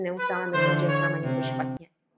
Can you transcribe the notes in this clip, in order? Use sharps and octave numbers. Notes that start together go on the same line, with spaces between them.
B4
D3 E3 C5
C#5
C3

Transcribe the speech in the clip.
neustále myslet, že je s námi něco špatně.